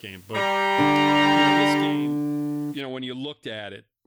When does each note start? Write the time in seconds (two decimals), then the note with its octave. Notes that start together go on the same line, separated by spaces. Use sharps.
0.34 G3 A#5
0.78 D3 D4